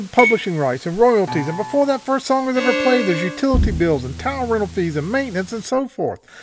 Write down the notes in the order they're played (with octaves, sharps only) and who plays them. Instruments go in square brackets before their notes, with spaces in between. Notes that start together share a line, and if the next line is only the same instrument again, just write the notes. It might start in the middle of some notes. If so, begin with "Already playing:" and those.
[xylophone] C#7
[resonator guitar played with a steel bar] B2
[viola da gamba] D4 C5 C#5
[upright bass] E2 A2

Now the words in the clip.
publishing rights and royalties. And before that first song is ever played, there's utility bills and tower rental fees and maintenance and so forth.